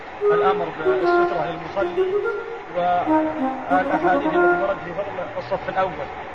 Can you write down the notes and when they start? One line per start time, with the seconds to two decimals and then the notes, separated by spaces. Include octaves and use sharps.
0.21 G#4
0.84 F#4
1.00 F4
1.80 F4
1.96 F#4
2.11 G#4
2.22 A#4
3.06 D#4
3.38 C4
3.70 C#4
3.84 C#4
3.90 D#4
4.01 F4
4.12 C#4
4.23 D#4
4.33 F4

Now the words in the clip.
الأمر بالسترة للمصلي والأحاديث التي وردت في فضل الصف الأول.